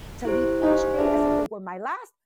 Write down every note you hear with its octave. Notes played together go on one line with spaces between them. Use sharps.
E4 G4 C5
D#4 G4 C5 F5 G#5
D4 F4 G#4 B4 E5